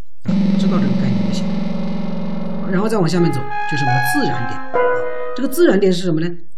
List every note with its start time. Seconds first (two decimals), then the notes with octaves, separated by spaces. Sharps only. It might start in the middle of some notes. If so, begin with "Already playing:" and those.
0.28 F3 G3 A3
3.17 G#4
3.50 G#5
3.87 F#5
4.33 C4
4.74 B4 D#5 F5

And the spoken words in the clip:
啊，知道这个概念就行了。然后再往下面走，就是我们的自燃点啊。这个自燃点是什么呢？